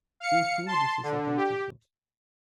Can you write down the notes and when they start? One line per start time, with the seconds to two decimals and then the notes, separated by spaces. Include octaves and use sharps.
0.20 F5 C#7
0.66 A5 C6
1.03 D3
1.37 G4